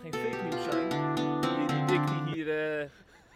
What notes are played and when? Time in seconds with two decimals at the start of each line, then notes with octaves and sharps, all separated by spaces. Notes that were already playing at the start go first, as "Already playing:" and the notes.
Already playing: B3
0.13 B2 A4
0.33 G4
0.39 B3
0.52 F4
0.65 B2
0.72 E4
0.91 D3 D4
1.17 B3 D4
1.43 F3 C4
1.69 D3 C4
1.89 D4
1.95 D3
2.07 D4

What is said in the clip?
geen fake nieuws zijn. Die, die Dick die hier